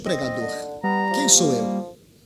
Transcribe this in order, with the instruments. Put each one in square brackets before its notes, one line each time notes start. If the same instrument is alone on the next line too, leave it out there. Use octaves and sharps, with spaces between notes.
[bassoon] C4 [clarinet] D#5
[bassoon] D3
[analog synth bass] G3 [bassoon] B3 [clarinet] A#5
[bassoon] F3
[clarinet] A#3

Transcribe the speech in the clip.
pregador. Quem sou eu?